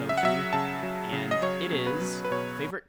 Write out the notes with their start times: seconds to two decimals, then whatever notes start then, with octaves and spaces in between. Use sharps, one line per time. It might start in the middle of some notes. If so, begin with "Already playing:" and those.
Already playing: C#3 F#3
0.09 E5
0.18 F#5
0.23 F#3 E5
0.53 C#3 A5
0.83 F#3
1.13 C#3
1.31 D#5
1.42 F#3 C#5
1.72 B2
1.87 B4
2.01 F#3
2.25 B4
2.31 B2 C#5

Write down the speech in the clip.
zero two, and it is favorite